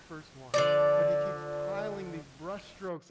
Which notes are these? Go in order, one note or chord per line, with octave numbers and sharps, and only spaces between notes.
D3 F3 D5